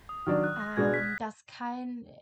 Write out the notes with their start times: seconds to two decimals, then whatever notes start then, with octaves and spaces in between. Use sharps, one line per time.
0.09 D#6
0.26 D#3 F#3 D4 F6
0.44 F#6
0.60 A#6
0.77 B2 G#3 D4 G#6
0.94 B6